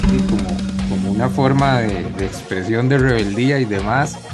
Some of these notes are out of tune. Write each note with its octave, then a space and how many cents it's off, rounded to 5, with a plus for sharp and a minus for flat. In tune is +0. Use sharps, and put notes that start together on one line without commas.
G3 -40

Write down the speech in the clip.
como, como una forma de, expresión de rebeldía y demás.